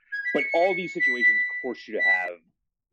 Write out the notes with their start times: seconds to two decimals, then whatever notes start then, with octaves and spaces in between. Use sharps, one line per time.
0.12 G#6
0.25 B6
0.37 C#7
0.50 C#7
1.00 B6
1.99 B6